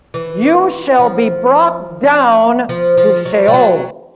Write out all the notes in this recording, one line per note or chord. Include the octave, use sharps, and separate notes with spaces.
E3
F3
F3
F3
F#3
G3
F#3